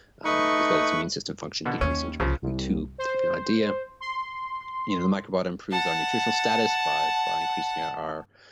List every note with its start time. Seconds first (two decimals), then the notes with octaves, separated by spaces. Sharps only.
0.25 A3 D#4 B4 C#6
1.66 B2 D3
1.81 D#2 C#4
2.20 C2 C#3 F3
2.42 C2
2.98 C5
4.00 C6
5.72 F#5 A5